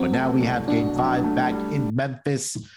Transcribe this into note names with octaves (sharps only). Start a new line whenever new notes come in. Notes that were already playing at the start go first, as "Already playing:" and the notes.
Already playing: F#3 C4
A3
C2
B2 D4
F#3
A3
G3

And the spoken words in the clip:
But now we have game five back in Memphis.